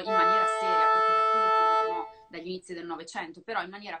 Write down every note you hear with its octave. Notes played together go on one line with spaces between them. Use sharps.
A4 E5 A5